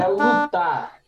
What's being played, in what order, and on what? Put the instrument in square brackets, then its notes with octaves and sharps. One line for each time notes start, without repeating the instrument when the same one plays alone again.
[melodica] D4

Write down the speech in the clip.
É, é lutar.